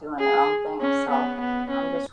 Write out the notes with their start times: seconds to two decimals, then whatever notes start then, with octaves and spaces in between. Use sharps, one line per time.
0.20 G#4
0.81 C#4
1.10 B3
1.40 B3
1.70 C#4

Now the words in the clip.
doing their own thing. So I'm um, just